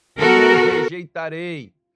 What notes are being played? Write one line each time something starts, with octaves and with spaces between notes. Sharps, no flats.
B3 F#4 A4 A#4